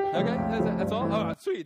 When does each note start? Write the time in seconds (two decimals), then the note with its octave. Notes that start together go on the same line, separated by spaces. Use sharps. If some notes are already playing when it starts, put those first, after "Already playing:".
Already playing: G4
0.15 C#3 F3 A3 C4
0.37 C#2
0.59 C#3 F3 A3 C4
0.80 G2
1.01 E3 A3 C4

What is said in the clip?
Okay, that's, that's all? Oh, sweet.